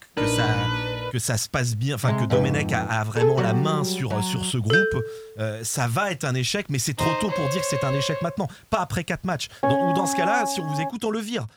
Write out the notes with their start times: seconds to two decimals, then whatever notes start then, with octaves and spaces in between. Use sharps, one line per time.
0.17 A#1 D4 D#4 A#4 B4
2.04 C3 G#3
2.30 F2 G#2 B4
3.17 G#4 A4
3.38 F#3 G3 F#4
4.10 F#3
4.70 A4 G6
6.98 D#4 C5
7.29 C5 C#5
9.63 C#4